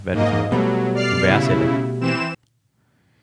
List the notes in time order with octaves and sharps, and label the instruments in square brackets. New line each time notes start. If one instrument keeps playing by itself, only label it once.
[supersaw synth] G#2 A#3 D#5
[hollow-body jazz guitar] B2 G3 A3 [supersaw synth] F#3
[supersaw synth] D5 F6 C7
C#3 E4
E3 C4 E7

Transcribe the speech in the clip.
Hvad er du sådan noget, du værdsætter?